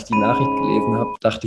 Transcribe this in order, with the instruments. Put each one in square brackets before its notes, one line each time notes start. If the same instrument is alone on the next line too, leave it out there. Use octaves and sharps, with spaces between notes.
[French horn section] G#2 C#4 [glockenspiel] B5 D#7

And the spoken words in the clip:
ich die Nachricht gelesen habe, dachte